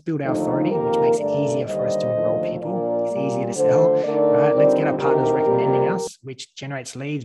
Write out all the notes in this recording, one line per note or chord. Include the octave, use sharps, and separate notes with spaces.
D#2 D3 F3 A3 D#4
F2 D#3 A#3 G4 A#4
G2 D3 A3 A#4 D5
D#2 D3 G3 D4 C5 D#5
D#2 D3 F3 A3
A#2 F3 A#3 D4 A#4 D5
A#2 G3 A#3
D3 F3 A3 A4 C5
D3 A3 D#4 A#4 D5
F2 D3 G3 C4 D#4
D2 C3 D#3 G4 A#4
F2 C3 G3 A#3